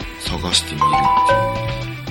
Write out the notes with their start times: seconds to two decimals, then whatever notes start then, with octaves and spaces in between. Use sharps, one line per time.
0.81 C6
0.93 G5
1.05 B5
1.17 B5
1.29 C#5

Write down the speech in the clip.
探してみるっていうのも